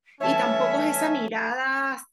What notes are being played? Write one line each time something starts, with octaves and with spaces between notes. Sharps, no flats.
E3 G3 A3 C#4 C#5 E5 A5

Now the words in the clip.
Y tampoco es esa mirada